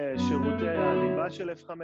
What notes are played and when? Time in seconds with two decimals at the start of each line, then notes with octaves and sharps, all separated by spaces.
0.11 F#2 F#3 B3
0.43 A3
0.58 A3
0.75 D3 F#3 B3 E4